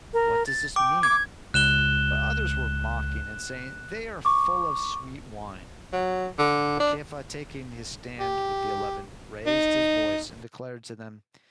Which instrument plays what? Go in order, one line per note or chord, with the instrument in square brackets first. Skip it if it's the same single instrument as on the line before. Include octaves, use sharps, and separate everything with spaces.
[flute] A#4
A6
[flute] G5 [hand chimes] D6
[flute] D6 [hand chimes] G#6
[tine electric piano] C#2 [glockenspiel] F#6 E7 G7
[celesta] C#6 D6
[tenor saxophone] F#3
D3
D4
[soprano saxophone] G4
D#4